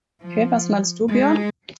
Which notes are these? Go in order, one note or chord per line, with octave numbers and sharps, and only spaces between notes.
F3
G#3